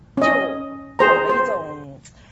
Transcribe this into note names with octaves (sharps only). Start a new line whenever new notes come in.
C#4 D#5
G#4 C5 A#5
C5